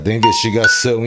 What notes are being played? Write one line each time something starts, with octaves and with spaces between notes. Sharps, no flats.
A#5
F#6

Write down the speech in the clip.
da investigação